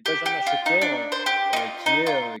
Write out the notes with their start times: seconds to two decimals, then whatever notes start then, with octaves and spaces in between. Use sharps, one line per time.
0.06 G4
0.26 G4
0.47 F4
0.66 D#4
0.82 D4
1.12 C5
1.26 G4
1.53 D#4
1.56 F4
1.86 D#4
2.06 F4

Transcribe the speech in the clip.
Benjamin Choquer euh, qui est euh,